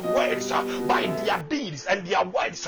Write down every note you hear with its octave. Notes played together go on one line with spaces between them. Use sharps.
B2 D#5
G3
B3
B2
F#2 E5